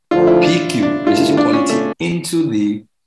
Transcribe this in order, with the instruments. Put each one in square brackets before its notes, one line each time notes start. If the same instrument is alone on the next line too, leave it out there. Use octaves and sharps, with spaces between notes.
[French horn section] D2 D3 F3 [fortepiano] F4
[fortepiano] E4
D4
D4
[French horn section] G2 D3 A3 E4 [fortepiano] F4
[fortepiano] D4
C#4
A3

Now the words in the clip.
PQ, precision quality, into the